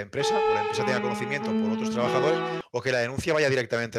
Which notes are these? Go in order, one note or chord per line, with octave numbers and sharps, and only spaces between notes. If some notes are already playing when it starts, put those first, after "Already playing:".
A4 G#5
G#3
A3
E3 F#4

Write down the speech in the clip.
empresa o la empresa tenga conocimiento por otros trabajadores o que la denuncia vaya directamente